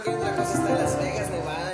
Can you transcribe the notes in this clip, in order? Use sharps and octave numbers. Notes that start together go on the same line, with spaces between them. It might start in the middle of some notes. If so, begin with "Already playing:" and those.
D3 F4
D2 G4
C3 F4
C2 E4
D3 C4
D2 D4
D3
D2
D3